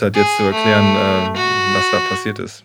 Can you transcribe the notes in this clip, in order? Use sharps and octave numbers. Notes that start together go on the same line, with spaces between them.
G#4
A3
F#4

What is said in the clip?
hat, jetzt zu erklären, äh, was da passiert ist.